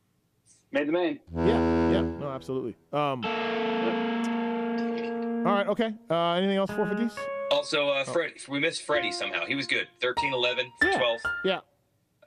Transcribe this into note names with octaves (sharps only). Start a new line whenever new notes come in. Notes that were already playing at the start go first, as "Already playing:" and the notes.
E2
A#3 A4
G#3
C#5
F4
A#5
A6
F6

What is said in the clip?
Made the main. yeah, yeah, no, absolutely. Um, Yep. all right, okay. Uh, anything else for for these? Also, uh, Fred, we missed Freddie somehow. He was good. 13 11 for Yeah. 12th. Yeah,